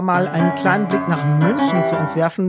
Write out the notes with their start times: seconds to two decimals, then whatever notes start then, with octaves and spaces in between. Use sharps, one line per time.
0.14 D3
0.39 F#2 C#4
0.65 D3
0.91 F#2
1.16 D3
1.41 G2 D4
1.59 C#4
1.67 E3
1.75 G4
1.93 G2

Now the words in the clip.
mal einen kleinen Blick nach München zu uns werfen.